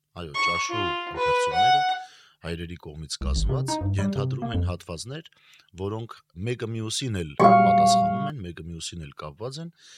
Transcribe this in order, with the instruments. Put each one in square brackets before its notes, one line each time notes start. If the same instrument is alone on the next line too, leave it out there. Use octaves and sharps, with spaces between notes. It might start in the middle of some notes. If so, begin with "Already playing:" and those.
[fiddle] C#6
F4
B4
F#5
[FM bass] C2
G#1
C3
D#4
G2
G3
C3
A#3
F2
[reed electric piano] A#2 F#3 G3 [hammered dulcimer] F5 C#6